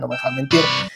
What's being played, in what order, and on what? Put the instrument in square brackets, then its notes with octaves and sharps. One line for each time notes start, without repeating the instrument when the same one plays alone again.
[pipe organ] G5 E6
[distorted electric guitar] C2 B4 [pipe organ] D5 B5 C#6